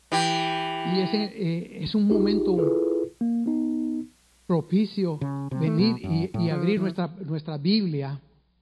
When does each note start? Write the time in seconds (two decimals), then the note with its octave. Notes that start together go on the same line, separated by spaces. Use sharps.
0.12 E3 G4
2.10 A#1 D#4 F4 G4 G#4
2.58 E4 F4 G#4 A4 B4
3.21 A#3
3.46 B3 D#4
5.21 C#3
5.51 C3
5.66 A3
5.79 B2
6.04 F#2
6.34 A2
6.51 F3
6.76 E3